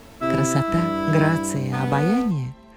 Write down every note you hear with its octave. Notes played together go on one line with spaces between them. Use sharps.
C3 E4
G2
G3 A3 B3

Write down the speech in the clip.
Красота, грация, обаяние